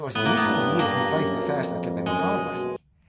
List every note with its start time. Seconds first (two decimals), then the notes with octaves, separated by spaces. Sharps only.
0.15 A2 B3
0.25 A#3
0.37 B3
0.47 G2
0.79 A#3
1.10 F#2
1.42 F2
2.05 F#2 G#3
2.37 B2